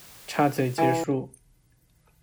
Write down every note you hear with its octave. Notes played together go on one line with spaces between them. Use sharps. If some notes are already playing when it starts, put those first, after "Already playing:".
E3